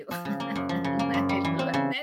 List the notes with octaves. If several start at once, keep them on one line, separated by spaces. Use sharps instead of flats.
F3
C#3
A#3
F#2
F3
C#3
A#3
F#2
G3
E3
C4
C#3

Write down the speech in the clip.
eu. Né? ele falou, até